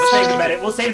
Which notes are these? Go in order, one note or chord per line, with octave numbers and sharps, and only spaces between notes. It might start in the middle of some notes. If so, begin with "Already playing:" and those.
Already playing: B4
B3